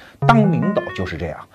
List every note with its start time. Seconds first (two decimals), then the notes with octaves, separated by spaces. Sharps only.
0.22 C#3
0.44 E3
0.62 G#3
0.77 F4
0.89 F#4